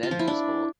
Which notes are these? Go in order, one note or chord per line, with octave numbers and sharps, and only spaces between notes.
F4
F3
E4
D4